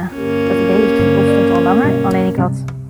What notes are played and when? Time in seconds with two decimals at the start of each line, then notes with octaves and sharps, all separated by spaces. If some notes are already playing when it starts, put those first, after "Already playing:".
0.15 A#3 C#4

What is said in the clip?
dat idee ontstond al langer. Alleen ik had